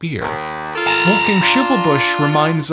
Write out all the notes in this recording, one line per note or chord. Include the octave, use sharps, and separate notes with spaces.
D#2
F4 A4 A#4
A5 A#5
D4 F4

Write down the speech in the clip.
beer. Wolfgang Schivelbusch reminds